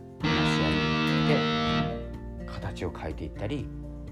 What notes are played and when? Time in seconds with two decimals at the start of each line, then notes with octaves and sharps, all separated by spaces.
0.24 D#3 A#3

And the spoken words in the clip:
話し合いによって形を変えていったり